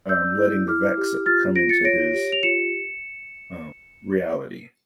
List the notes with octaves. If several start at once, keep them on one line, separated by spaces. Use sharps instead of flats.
D5 E6 G6
E4
E4 D6 F6
G4
F4 F6 A6
F4 A#6 D7
A6 C#7
C#5 A#6 D7
G4
F7
F4 C#7 E7